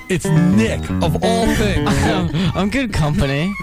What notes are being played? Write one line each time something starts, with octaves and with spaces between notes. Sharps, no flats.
G3
D3
A2
D#2
F#2
E2
F#3
A3
B1
D3
C#3
D#3